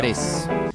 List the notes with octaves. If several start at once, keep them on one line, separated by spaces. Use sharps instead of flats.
D2
D3 F3
E3
G3 B3 E4 G#4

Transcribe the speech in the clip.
tres.